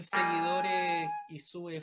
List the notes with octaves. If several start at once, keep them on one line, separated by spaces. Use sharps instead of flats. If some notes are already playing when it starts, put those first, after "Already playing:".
G3 A#3 D#4 G#5